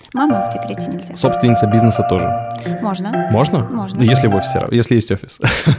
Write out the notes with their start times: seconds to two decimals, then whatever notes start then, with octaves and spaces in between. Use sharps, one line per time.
0.17 G5
0.30 A#2 D5 F5
0.77 F3
1.24 F3 D5 F5
1.48 D5 F5
1.71 A#2 D5 F5
1.84 E5
1.95 D5 F5
2.18 A#2 D5 F5
2.66 F3
3.13 F3 E5 G5
3.61 A#2
4.08 C3 D5 F5
4.31 E5 G5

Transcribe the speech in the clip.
Мамам в декрете нельзя. Собственница бизнеса тоже. Можно. Можно? Можно. Ну, Если в офисе, если есть офис.